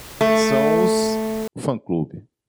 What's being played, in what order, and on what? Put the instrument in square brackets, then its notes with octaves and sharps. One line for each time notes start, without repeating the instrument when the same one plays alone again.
[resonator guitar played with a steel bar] A3